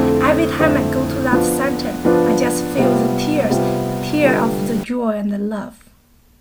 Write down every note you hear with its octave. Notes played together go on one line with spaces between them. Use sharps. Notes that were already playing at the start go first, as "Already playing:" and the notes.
Already playing: F2 D3 A3 C4 E4
F2 D3 A3 C4 E4
F3 B3 D4 F4 B4
F3 B3 D4 F4 B4
C3 G3 B3 F4
C3 G3 B3 F4
D3 G3 D4 F4 B4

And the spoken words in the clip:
every time I go to that center, I just feel the tears, tear of the joy and the love.